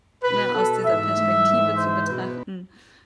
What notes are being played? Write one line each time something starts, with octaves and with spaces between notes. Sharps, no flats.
B2 B4
A4
G#2 E3 E5
G#2 E3
C5
B2 B4